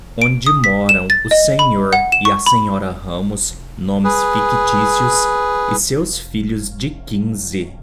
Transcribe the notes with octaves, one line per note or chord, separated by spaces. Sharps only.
D7
D#6
B6
E7
A6
D#5
B5
F#5
E7
C#6
B5
G#4 B4